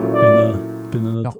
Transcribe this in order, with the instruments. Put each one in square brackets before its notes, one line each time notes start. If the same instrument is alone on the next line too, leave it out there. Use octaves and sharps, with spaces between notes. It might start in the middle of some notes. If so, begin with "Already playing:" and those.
Already playing: [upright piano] A#2 F#3 A3 C#4 E4
[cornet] D5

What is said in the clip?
binnen binnen het ja.